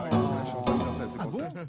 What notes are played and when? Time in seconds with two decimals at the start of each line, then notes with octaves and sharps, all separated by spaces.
0.12 A2 E3 D4 F#4
0.67 F#3 B3 C#4 G4
0.80 E2